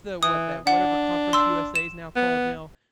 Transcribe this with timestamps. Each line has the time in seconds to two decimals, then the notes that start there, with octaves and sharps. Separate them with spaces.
0.23 E3 D#6
0.67 D4 F#5
1.33 C6 E6
1.76 E7
2.16 B3